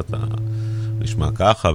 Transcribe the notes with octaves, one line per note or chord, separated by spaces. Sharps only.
A2